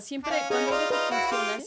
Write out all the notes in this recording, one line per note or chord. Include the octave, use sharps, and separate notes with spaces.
D4
C#4 F5
C#4 D#4 G#4
E4
D#4 F4 D5
D#4 F4 B4
E4 F#4 F5
F#4
F4 G4 G#4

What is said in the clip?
Siempre, cuando algo te funciona, Sí.